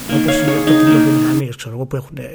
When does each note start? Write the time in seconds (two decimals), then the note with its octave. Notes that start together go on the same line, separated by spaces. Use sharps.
0.09 D#3 A#3
0.28 C#5 F5
0.48 G#4 C#5
0.67 D#4
0.87 D#3 A#3